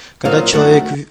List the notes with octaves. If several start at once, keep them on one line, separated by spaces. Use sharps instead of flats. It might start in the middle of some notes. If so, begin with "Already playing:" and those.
A#2 F#3 C4 D#4 F4 F5
F#2 D#3 A3 F#4 F#5